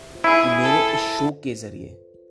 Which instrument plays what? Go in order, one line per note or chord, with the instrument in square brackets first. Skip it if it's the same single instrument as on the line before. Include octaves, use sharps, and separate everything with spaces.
[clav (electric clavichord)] E4 [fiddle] G#4
[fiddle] A4